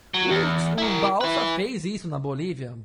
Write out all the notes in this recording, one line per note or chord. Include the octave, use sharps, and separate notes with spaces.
F#3
E2
E4 A#4
E4 B4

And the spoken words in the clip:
O, o Balsa fez isso na Bolívia.